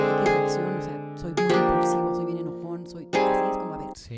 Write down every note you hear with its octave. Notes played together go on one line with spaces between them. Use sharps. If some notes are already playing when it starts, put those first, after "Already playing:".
Already playing: D3 G#3 C4 G#4
G#4
G#4
F3 A#3 D4 G4
G3 C4 D#4 G#4